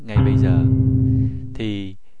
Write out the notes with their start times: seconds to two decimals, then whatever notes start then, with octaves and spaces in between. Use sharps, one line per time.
0.16 D#1 G#1 C3